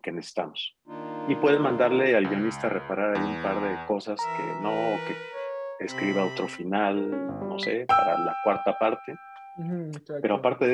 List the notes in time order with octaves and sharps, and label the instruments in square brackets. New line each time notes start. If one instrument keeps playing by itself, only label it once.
[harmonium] D#3 A#3 D4 D#4 F4
[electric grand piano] C#2
E2
[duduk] E3 [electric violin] A#4 E5 [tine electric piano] A#5
[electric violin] A#4 B4
[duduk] C#5
[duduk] C3 [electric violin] C4 B5
[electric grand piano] A#4
C#4
G1
G3
B6
[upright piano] G5 E6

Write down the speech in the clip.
que necesitamos. Y pueden mandarle al guionista a reparar ahí un par de cosas que no, que escriba otro final, no sé, para la cuarta parte. Pero aparte de